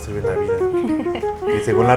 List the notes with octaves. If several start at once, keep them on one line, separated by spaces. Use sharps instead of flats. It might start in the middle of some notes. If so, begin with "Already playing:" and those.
A#4
G#4
A#4
F#4
F4
D#4
F4
G#4
F#4
G#4
F#4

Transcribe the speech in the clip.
a servir en la vida. y según la